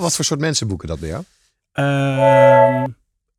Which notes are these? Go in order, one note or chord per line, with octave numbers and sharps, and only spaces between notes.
C#5 E5 A5